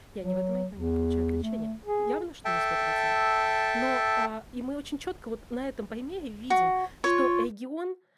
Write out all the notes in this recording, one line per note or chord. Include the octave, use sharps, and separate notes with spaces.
F#3
E2
A3
G#4
A4 E5 G5 A5
F#4
F4 C#5